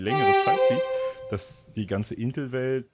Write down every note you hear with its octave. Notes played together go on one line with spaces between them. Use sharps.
G4
C5